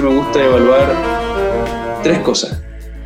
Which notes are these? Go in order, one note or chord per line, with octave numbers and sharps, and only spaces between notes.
E4
A#2
C4
C4
F3
E4
A#3
A#3
G3
A#2
A#3
A#2
G#3
C3